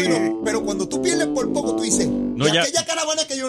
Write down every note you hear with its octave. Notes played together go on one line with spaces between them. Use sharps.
A2
C#2
D2
C3
D3
G#1
A2
G1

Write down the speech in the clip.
y sí. no. Pero cuando tú pierdes por poco, tú dices, No, y ya- aquella caravana que yo